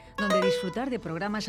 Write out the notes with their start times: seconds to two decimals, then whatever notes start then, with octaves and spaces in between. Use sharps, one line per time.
0.18 C#5
0.30 D#5
0.42 B4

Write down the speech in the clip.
donde disfrutar de programas